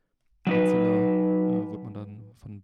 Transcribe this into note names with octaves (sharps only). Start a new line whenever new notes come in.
F#3 D#4 B4